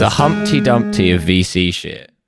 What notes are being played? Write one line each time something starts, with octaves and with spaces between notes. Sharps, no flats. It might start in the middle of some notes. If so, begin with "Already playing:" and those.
G#3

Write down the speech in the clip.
The Humpty Dumpty of VC shit.